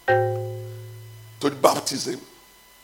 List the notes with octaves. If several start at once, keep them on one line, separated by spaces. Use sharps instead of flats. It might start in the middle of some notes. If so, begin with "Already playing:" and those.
A2 F#4 C5 G5 G6 A#6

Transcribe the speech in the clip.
to the baptism